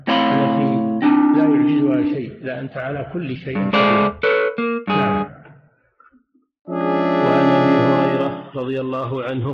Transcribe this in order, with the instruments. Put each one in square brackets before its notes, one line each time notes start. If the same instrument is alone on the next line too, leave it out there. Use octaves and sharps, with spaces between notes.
[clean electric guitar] A2 C4 C#5 F5 B5 C6
C4 D4 D#4
[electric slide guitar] G2
G#3 A3 G#4 C5 D5 F5
A4 B4 C#5
A#3
G2 G#4
[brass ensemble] F3 G#3 C#4 D4 G#4 E5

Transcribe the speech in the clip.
التي لا يعجزها شيء لا أنت على كل شيء قدير. نعم. وعن أبي هريرة رضي الله عنه